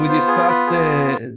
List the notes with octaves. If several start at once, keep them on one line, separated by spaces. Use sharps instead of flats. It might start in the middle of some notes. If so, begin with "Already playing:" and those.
Already playing: B3 F4
C5
G#4
B4
G#4